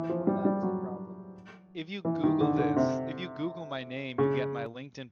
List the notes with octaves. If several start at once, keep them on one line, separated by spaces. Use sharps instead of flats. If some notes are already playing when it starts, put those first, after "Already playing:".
Already playing: E3
F3
G3
G3
F#3
E3
D#3
D3
D3
C3
C#3